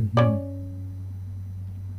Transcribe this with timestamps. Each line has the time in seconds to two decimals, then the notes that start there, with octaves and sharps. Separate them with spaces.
0.17 C#4 D5